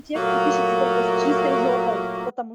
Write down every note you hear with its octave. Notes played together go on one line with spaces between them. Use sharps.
A#2 F#3 A3 A#3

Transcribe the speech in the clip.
тексты пишутся только с чистой жопой, потому